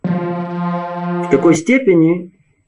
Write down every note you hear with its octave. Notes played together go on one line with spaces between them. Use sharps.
F3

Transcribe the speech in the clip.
В такой степени